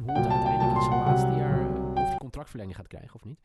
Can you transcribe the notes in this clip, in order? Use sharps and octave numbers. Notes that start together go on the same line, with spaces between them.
F#5
C2 A#2 F#3 G5
A5
G5
C2 A#2 F#3 A5
C6
F#5
C2 C3 F#3 F#5
C2 C3 F#3
F#3 G5